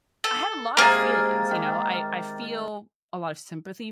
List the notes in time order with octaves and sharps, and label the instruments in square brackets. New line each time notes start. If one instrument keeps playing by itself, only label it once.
[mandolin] A4
[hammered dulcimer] G#2 C3 A#4 [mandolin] A#3 G#4 [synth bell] A#5 F6 A6
[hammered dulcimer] D#3 D6